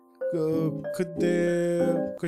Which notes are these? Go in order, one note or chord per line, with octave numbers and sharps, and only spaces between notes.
C5
D#3 G#3 C#4
D5
G#3 C4 D#4 G4
C#5
G3 C4 D#4 G#4 C5
D5